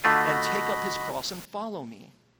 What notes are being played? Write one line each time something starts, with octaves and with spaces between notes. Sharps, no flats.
D3 A3 F4 F#4 D#5 B5